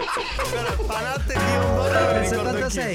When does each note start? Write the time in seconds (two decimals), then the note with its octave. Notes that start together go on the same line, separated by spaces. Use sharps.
1.35 F#2 F#3 C#4 F#4
1.93 F#3 F4 E5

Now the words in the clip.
Guarda, Panatta e Bionborg me ne ricordo 76.